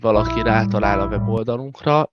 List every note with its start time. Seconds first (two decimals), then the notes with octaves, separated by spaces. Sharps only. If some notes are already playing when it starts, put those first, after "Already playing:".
0.15 A#1 E4
0.48 A2 G3
0.82 A#1 E4
1.15 A2 G3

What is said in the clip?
valaki rátalál a weboldalunkra,